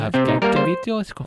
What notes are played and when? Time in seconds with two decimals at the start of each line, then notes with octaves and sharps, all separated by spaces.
0.14 C3 C4
0.28 D#4
0.42 G3 A#3 A#4
0.56 C5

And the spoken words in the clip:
er geggja vídeo sko.